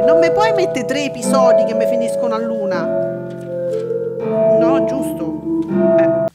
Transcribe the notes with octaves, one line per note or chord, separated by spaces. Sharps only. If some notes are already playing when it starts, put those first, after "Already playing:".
Already playing: D2 C3 E3 B4
G3 B3 E4 A4 C5 D5
C#5
C#5
C3 F3 A3 D4 F4
C5
A4
A#4
D#2 D3 F3 A3 A4
E4
D#4
D#4
E4
D2 C3 D#3 G3 F4
E4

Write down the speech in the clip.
Non mi puoi mettere tre episodi che mi finiscono a luna. No, giusto. Eh,